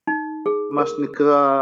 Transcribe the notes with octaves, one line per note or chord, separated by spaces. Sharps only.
D#4
G#4
A#4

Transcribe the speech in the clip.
מה שנקרא